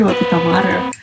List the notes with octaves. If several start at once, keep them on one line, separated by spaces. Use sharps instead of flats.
C4 B4